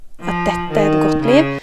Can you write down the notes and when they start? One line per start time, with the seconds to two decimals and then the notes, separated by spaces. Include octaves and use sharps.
0.21 F3
0.70 D#3
1.21 C#3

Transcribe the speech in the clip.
at dette er et godt liv.